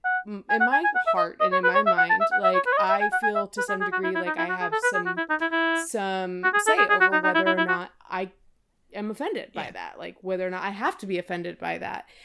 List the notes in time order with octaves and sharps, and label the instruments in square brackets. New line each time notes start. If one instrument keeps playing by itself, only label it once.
[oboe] F#5
G#5
F#5
G#5
G#5
F#5
E5
D#5
D#5
C#5
B4
C#5
E5
F#5
A5
E5
F#5
E5
C#5
B4
C#5
D#5
E5
G#5
F#5
G#5
E5
B4
G#4
G#4
F#4
E4
E4
D#4
E4
F#4
G#4
A4
B4
G#4
F#4
E4
D#4
E4
E4
F#4
G#4
A4
G#4
G#4
F#4
D#4
D#4
E4
E4
E4
F#4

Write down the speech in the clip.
in my heart and in my mind, like I feel to some degree like I have some, some say over whether or not I am offended by Yeah. that like whether or not i have to be offended by that.